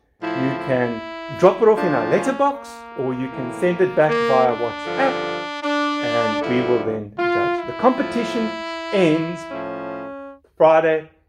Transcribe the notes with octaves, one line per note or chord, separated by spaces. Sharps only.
A2 F3 E4
E4
A#2 F3 D4
C#4
A#3
A2 E3
A#3
D4
G2 D3 F3
D4
G2 D3 F3 E4
F4
E4
A2 F3
A2 F3 C#4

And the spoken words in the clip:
you can drop it off in our letterbox or you can send it back via WhatsApp and we will then judge. The competition ends Friday